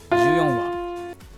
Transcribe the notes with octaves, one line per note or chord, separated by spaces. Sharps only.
F4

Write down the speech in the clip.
14話。